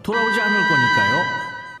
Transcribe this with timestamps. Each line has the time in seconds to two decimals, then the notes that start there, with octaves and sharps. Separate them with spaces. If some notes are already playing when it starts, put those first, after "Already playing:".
0.13 B5 G6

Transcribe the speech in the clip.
돌아오지 않을 거니까요.